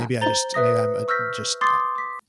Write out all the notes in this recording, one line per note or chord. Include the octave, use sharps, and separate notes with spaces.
C5 A#5 A6 G7
B4 E5 D#6 A#6
C#6 E6 F6 G6 A#6 B6
C6 D6 D#6 G6 A6 C7
D6 B6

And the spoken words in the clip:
Maybe I just maybe I'm a, just uh,